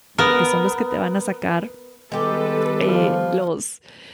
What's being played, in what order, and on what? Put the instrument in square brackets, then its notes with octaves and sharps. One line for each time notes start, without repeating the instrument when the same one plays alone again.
[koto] B3 A#4
[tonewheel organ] D#3 G3 B3 [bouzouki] G#3 G4 [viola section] A4 B4
[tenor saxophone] F3